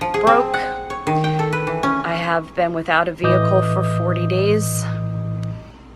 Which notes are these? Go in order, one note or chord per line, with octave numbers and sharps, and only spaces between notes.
F3
G#4
C4
F#5
C#5
D#3
G5
A4
B4
E3
C#4
A2 E3 D#5 D6 D#6 G6